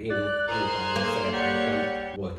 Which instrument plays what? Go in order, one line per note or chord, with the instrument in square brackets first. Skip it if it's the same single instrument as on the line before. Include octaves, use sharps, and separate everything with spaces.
[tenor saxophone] D5 [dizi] F#6
[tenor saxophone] D#3 [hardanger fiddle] G#4 C5 [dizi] A#5
[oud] A#3
[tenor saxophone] G3 [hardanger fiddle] C#5 [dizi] F#5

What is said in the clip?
Én jó páron szerepeltem, volt